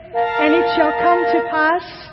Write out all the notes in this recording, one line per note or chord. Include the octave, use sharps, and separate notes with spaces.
A#4 F5 A5 A6 A#6